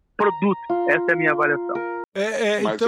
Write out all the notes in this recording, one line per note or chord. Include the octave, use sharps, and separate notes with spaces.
A#5
F4
A#4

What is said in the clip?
produto. Essa é a minha avaliação. É, é, mas então...